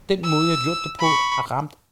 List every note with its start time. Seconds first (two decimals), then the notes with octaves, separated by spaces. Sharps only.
0.24 E6
0.99 B5 C#6